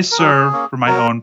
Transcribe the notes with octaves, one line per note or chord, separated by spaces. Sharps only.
A#4
F#3 G#4
A#3 C#4
F#3 A#4